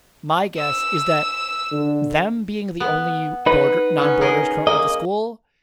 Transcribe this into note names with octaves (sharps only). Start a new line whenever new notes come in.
E6
D3
B3
D#4 B4
B3 C#4
G#4 A#4 D#5
A#3 D#5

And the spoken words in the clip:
my guess is that them being the only boarder non-boarders currently at the school